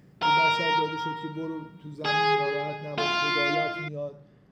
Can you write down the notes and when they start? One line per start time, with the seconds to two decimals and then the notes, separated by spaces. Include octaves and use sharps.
0.23 A#4
2.06 G#4
2.98 F4